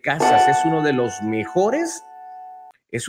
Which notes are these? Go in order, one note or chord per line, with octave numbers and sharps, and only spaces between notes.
F#5 A5